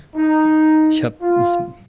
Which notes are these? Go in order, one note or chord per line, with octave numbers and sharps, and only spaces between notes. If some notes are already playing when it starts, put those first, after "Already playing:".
D#4
F4